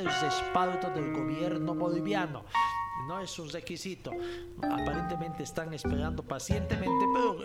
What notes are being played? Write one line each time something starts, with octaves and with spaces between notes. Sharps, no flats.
F4 F#4 C#5 F#5
D#3
A#5 C#6
F4
D4 E5 G5
C2 A3 G#4 A#6
F3 G5 D#6
G1 E2 G3 B3 G4
E2 C#5
E2 A3
C4 A#4 A#5 B5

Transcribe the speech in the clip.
el respaldo del gobierno boliviano no es un requisito. Aparentemente están esperando pacientemente, pero